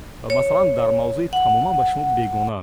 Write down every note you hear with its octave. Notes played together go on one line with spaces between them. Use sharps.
C#5
F#5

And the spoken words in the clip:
Э, масалан дар мавзӯи тамоман ба шумо бегона.